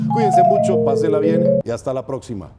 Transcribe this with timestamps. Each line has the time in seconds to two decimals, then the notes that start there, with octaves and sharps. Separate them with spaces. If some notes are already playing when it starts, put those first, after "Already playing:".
Already playing: C3 D#3 F#3 A3
0.10 G#5
0.22 F#5
0.33 F5
0.45 E5
0.56 A#2 F3 A3 D#5
0.73 A#4
0.89 A4
1.06 G#4
1.23 C#3 F#3 A3 B4
1.34 C5
1.45 C#5